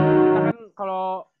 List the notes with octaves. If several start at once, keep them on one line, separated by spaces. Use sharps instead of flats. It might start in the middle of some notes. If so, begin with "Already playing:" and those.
Already playing: D#3 F#3